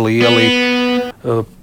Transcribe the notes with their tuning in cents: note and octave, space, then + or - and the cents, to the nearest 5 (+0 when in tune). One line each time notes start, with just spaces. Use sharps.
B3 +0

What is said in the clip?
lieli. Uh,